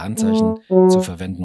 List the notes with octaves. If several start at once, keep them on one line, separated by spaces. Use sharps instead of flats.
A3
F#3